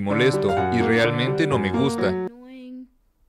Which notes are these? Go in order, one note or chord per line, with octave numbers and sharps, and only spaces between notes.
D3
G3
F5
F#2 F#5
A#3
D3
G3
F#2
A#3
F#3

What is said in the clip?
molesto, y realmente no me gusta.